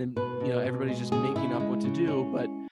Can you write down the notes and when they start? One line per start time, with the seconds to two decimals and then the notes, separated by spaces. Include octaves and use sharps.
0.17 B2 B4
0.40 B2
0.65 B2
0.88 G#3
1.12 C#3 G#4
1.36 C#3 E4
1.60 G#3
1.84 C#3
2.07 G#3 C#4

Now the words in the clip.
then you know everybody's just making up what to do, but